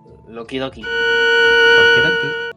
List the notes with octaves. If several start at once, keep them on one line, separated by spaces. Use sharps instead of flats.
A#4 F#6